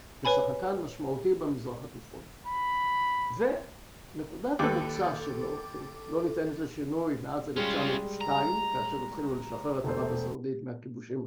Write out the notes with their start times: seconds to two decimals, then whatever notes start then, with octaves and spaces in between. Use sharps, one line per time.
0.25 B4 C#5 G#5 B5
2.47 B5
4.59 D#2 A4 B4 D6
7.57 G3 G#3 C#4 F4
8.21 A#5
9.84 E1 A3 C5